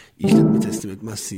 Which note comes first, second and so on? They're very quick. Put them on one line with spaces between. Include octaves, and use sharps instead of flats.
G3 D#3 A3 E4